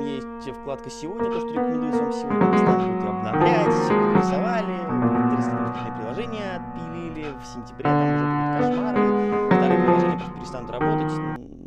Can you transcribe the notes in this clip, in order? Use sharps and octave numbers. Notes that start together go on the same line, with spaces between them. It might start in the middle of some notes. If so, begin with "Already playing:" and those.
Already playing: A#3
A#3
B3
A#3
G#3
F#3
G#3
F#3
D#3
F3
A#3
G#3
F#3
B2
A#2
B2
D3
B3
G#3
G#3
F#3
F3
F3
D#3